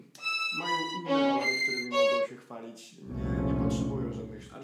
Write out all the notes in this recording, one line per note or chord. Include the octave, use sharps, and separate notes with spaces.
E6
B5
C#4
C7
C#5
F1 C2 A#2 F3 A3 C#4